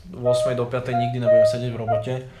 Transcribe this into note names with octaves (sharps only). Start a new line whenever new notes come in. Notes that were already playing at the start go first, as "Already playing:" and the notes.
D#5
F5
D#5
F5
D#5